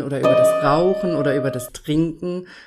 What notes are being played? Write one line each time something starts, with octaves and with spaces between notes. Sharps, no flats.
D5 D#5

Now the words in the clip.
oder über das Rauchen oder über das Trinken